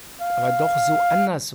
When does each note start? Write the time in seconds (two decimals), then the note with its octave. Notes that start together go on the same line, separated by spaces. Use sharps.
0.21 F5